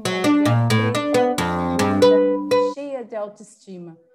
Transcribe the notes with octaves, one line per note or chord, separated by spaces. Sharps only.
F#3
D4
A#2
A2
D4
B3
F2
G2
B4
B4